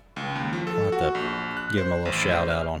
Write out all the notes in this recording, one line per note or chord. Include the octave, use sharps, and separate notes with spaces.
C#2
D#2
F3
A4
F#4
A#1
F#6
C5
A1
C5
F6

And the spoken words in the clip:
We'll have to give him a little shout out on